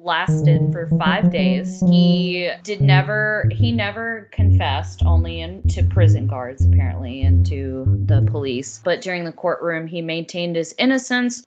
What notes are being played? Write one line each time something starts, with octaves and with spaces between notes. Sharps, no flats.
D#3
D3
D#3
E3
F#3
F3
F#3
F#3
F3
C#3
A2
G#2
F#2
E2
E2
F2
G#2
F2
F2
G2
G#2
A2